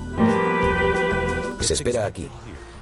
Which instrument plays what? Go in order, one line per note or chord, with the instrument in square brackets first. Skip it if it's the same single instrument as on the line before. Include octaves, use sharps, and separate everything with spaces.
[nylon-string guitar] F3 G3 A#3 [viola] G4 B4